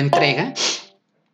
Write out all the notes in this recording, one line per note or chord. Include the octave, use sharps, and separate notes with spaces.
G3 F4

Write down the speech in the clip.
entrega.